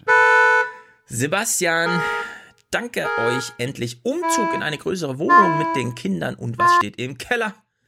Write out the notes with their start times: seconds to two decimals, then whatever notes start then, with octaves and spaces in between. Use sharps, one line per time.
0.08 A4 B4
1.85 G#4 A#4
3.04 G#4 A#4
4.22 E4
5.29 F4
5.41 E4
6.59 F4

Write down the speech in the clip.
Ja. Sebastian, danke euch endlich. Umzug in eine größere Wohnung mit den Kindern und was steht im Keller?